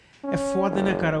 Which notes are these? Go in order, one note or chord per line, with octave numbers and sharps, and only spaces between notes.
C#4
F#1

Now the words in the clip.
é foda, né, cara?